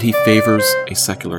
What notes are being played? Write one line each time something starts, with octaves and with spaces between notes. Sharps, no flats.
D5
D5
C5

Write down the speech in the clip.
he favors a secular